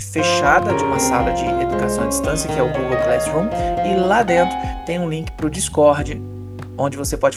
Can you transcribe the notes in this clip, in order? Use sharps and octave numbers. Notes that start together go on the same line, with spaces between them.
F3 C5
F3
C#3 A#4
C4 A#4
F3
F4
G#3 C5
C#4
D#3
D#3
D#3 C#5
D#5
D#3
F5
D#4
F3
F3
D#4
C4 F#5
G#5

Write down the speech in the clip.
fechada de uma sala de educação à distância que é o Google Classroom e lá dentro tem um link para o Discord onde você pode